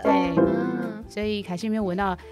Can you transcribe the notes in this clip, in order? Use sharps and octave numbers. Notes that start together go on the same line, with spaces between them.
C#4 B4 D5 A5
E3 G3 C4 F4 C5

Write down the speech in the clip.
对，嗯，所以凯西没有闻到